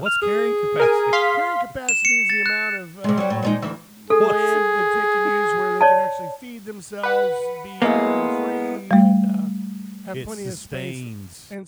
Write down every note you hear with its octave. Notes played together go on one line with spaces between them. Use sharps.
F6
G#4
A#4 G#5
F5 C6 B6
E7
C#7
A6
F#6
C3 G#3
F#3 G3
A2
A#2 G#3 D#4
D2 E3 E5
G#4 A4
C#5 D5 A5
B4 F#5
A2 G#3 A#3 B3 F5
G3 A3